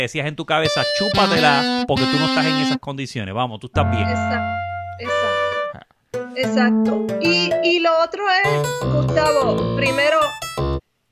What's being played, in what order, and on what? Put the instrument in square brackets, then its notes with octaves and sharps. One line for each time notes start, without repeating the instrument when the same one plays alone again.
[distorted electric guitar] D5
G3
B3
C4
[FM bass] F#2 [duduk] A3 [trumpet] F5
[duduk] B4 [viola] D5
[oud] B3
A3
G#4
G3
F3
E5
[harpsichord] D3
B4
C2
E2
A#4
A1
A#1
E4
A5
E5
C#2